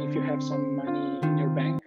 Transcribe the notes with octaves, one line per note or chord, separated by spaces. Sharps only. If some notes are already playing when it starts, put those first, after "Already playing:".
Already playing: D3 C4 C5
C4
C5
F4
D#3 F4
C4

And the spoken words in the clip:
if you have some money in your bank,